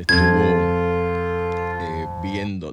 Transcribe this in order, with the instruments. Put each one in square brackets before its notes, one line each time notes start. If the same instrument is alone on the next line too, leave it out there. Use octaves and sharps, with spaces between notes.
[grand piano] F2 [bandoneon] F4 [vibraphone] A4 [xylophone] G#6